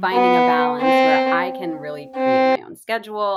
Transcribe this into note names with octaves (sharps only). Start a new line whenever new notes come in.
B3
C4
C4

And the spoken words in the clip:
finding a balance where I can really create my own schedule.